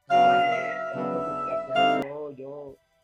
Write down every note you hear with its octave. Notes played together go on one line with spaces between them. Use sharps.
C#3 F#3 B3 D4 F5
E5
C#3 F#3 B3 D4
D3 G3 C4 D#4 F5